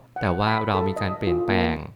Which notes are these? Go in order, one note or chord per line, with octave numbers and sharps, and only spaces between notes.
F#5
B5
A4
D#5
F4
A#3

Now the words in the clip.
แต่ว่าเรามีการเปลี่ยนแปลง